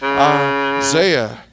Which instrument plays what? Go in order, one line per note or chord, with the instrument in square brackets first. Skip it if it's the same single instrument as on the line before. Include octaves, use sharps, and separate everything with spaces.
[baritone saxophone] C#3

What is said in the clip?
Isaiah